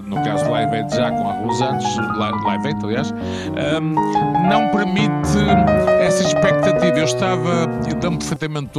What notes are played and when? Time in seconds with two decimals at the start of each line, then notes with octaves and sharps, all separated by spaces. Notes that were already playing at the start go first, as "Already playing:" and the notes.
0.16 D3 F#5
0.35 D5
0.41 D3 D#5
0.55 F5
0.68 D3
0.92 A#3 D#5
1.11 F5
1.17 A#3
1.30 F#5
1.43 B2
1.49 A#5
1.61 G#5
1.69 G#2 F#5
1.85 G#5
1.93 G#2 F6
2.10 D#6
2.19 G#2 D6
2.33 B5
2.45 G#2 A#5
2.70 G#2
2.96 A#3
3.21 F#2
3.45 D#3
3.71 D#3
3.97 G#3 A#5
4.15 G#5
4.21 D3
4.35 G#5
4.44 D4 F5
4.54 F#5
4.72 F3
4.98 D3
5.23 D#2
5.48 G#2 F5
5.67 D#5
5.74 F#3
5.87 D#5
5.99 F#3
6.06 D5
6.25 D3 D#5
6.36 D#5
6.44 D5
6.50 D3
6.63 D#5
6.76 B3
6.82 D#5
7.00 B2
7.26 B2
7.51 A#3
7.77 D2
8.02 D3